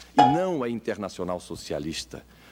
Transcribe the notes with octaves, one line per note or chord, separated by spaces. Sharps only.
F#5 G#5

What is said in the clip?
e não a internacional socialista.